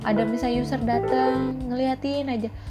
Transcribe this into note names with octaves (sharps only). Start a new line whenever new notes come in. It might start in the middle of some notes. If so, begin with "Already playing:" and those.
E4
B4
G4
A4
B4
A4
B4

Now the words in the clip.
Ada misalnya user datang ngeliatin aja.